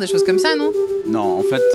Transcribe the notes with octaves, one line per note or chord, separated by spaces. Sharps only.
G4
F#4
A#4
G#4
G4
G4
E4
F#4
G4
B4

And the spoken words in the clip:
des choses comme ça, non? Non, en fait.